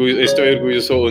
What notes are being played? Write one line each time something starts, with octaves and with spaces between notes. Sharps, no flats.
G#4 C#5